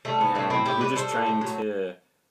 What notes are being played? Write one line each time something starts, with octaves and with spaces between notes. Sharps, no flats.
G3 A3
E3 B3
A2 A3 C4
A2 C4 E4
A2 E4 G4
G3 B4 D5
G3 A4 C5
A2
A3
F#3